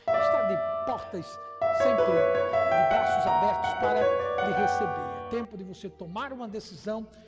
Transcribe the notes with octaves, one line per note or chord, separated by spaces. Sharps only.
E5
D5
E5
C#5
B4
C#5
C#5
E5
G5
F#5
F#5
A#5
F#5
B4
C#5
D5
F#5
G5